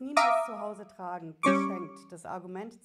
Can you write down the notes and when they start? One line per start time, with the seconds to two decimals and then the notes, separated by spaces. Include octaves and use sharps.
0.17 E5 F5 A#5 D6 D#6
1.43 G3 C#4 C#6 D6